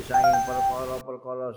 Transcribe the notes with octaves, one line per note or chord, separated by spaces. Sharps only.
G5
F5
G5